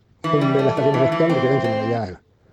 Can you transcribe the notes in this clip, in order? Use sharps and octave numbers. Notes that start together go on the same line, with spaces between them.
E3
G3
A3
A3
E3
E3
C4
C4